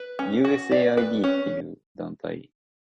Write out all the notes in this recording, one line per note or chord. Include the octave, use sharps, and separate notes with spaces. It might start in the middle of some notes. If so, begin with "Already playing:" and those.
Already playing: B4
C#4
F#4
D5
B4
C#4